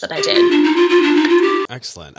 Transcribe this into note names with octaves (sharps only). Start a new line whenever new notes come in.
G4
F4
D4
D#4
F4
F4
D4
D#4
F4
G4